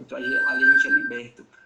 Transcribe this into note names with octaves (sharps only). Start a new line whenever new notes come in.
G6